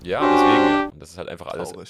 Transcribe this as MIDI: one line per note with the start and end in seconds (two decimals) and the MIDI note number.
0.21 0.67 61
0.21 0.87 62
0.21 0.67 66
0.21 0.84 67
0.21 0.67 72